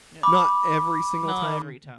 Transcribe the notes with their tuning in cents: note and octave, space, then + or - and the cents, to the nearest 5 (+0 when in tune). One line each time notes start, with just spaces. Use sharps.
B5 -10 D6 +0